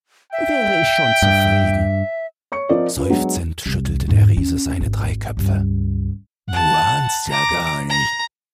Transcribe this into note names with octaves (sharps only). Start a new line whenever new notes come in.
E5 G5
G2
C#5 C#6 C#7
F3 C4 F4 A#4 D5 D#5
C#4 F4 B4
F#3 G#3 B3 D4 F#4
C2
E2 G#2
C#4
G#1
C#2 G2
F#5 A5
A#5 D6
A#5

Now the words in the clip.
wäre ich schon zufrieden. Seufzend schüttelte der Riese seine drei Köpfe. Du ahnst ja gar nicht,